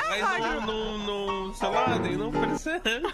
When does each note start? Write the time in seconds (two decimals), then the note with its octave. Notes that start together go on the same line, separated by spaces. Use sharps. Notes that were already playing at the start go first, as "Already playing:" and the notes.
1.28 A#5 C#6 E7
1.60 C5 D#5 F5 G5 A#5 B5
1.72 A4 B4 D#5 E5 G#5 A5
1.86 E2 A2 F3 F#3 A3 A#3
2.09 D3
2.33 D3 F#3 B3 G#4 A#4 A5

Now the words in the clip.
é, Mas não, não, não, sei lá, daí não percebe.